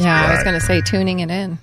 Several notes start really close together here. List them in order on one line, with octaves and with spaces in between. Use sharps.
G#6 F#6 A#6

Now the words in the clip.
Yeah, I was going to say tuning it in.